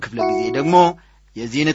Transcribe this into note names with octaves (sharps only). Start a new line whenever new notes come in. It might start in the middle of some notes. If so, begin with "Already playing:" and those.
E4 F#4 C#7